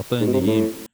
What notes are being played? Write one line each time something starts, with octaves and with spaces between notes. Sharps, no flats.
G#2
B2
C3
F#2
A2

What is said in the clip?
Одоо энэ нэг юм